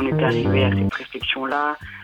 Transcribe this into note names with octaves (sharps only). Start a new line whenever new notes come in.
D#3
A#2
G2